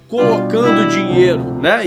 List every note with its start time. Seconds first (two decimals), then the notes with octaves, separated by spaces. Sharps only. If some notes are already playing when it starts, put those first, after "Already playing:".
0.18 B2 G3 D4 F4 G4
0.63 B2 G3 D4 E4 G4
1.09 D2 C3 F3 A3 C4